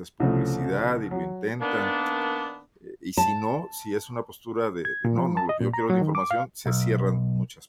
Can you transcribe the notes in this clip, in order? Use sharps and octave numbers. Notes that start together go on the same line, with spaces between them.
C2 C#3 F3 A3
F#3
D#3 A#3 B3 D4
A5
G#6
A#2
F3
A5
D#5
A#2
A#5
F#3
D#3
D6
F5
B1